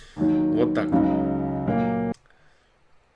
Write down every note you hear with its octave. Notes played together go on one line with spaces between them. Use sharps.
D#2 D#3 F#3
C#2 C#3 F#3 D#4
A#2 F#3 A#3